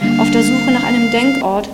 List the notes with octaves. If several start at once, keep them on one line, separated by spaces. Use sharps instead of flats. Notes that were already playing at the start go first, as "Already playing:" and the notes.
D3 G3 A#3 D4 F5